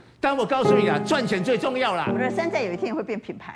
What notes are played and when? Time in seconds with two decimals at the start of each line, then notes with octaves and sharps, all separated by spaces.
0.64 C3 F3 G#3 G#4
2.07 A#2 G3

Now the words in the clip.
但我告诉你啊，赚钱最重要啦。不是山寨有一天会变品牌。